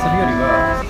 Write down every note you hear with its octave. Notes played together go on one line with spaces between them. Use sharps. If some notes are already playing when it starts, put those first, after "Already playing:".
Already playing: B3 D5
E4
C4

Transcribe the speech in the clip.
それよりは